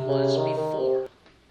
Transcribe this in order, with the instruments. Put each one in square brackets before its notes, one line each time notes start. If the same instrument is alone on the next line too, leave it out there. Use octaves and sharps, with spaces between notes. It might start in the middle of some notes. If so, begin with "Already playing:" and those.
Already playing: [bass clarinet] C3
[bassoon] C#3
D#3
D#3
C3